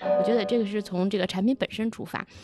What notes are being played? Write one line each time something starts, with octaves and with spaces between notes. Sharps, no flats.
F#3 G#3 B3 D5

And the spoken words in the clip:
我觉得这个是从这个产品本身出发。